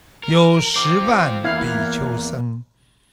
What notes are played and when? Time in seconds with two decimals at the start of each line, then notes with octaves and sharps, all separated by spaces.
0.23 A#4
0.76 C4 F4 D6
1.44 E2 A#3 E4 F5 F6 F#6 G#6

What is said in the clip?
有十万比丘僧，